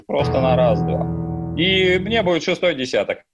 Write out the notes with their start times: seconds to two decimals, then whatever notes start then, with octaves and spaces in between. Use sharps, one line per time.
0.18 F1 B1 E2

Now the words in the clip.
Просто на раз-два. И мне будет шестой десяток.